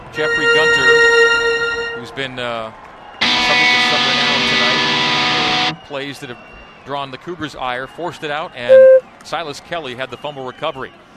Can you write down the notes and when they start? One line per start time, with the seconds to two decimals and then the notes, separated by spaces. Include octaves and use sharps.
0.17 A#4 F6 A#6
3.22 D#2 B3
8.69 C5